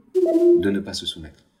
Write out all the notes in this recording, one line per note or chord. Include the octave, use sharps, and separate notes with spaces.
F#4
F4
E5
E4
F4